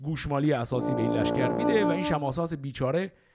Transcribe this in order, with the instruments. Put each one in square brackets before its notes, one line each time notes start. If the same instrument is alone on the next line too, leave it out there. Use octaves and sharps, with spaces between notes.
[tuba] A#1 [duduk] D4